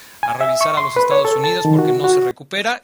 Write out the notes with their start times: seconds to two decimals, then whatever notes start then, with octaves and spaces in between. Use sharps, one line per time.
0.23 G#5
0.41 E5
0.61 C#6
0.77 C6
0.96 B4
1.11 C#5
1.25 A4
1.44 A5
1.65 D#3
1.79 F#4
2.04 F#4